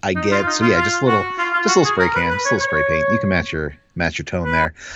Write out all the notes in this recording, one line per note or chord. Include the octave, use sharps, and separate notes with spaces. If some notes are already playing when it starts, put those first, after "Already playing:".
D#4
F4
D#4
F4
F4
F#4
F4
F4
F#4
G#4
A#4
B4
B4
C#5
C#5
B4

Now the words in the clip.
I get so yeah, just a little, just a little spray can, just a little spray paint. You can match your match your tone there.